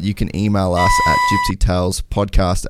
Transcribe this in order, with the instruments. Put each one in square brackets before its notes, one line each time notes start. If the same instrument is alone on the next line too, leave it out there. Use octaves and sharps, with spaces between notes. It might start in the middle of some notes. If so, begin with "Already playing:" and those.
[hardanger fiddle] B5